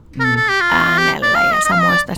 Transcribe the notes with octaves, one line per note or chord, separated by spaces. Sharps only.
A#4
A4
A4
G4
F4
G4
D5
F5
D#5
D#5
F5
D#5
D5